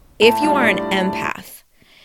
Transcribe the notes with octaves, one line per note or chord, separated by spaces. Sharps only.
A2 A5
G3 D4 F4 A5
A2 D5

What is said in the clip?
if you are an empath,